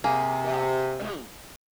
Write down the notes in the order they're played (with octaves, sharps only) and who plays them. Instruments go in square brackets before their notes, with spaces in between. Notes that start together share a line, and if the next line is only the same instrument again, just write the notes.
[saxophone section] C3 [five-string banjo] A#3 G#4